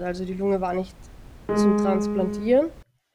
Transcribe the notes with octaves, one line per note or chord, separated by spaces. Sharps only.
G#3